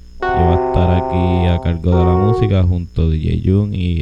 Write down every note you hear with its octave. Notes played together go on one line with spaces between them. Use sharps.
C3 F#4
F#4 A#4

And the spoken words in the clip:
Yo voy a estar aquí a cargo de la música junto a DJ Jun y